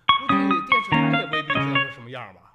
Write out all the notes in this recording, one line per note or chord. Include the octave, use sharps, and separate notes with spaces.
C#6
G3 C#4 D#6
D#6
C#6
D#3 A#3 C#4 A#5
F5
D#5
C#5
C#3 G3 C#4 D#5
C#5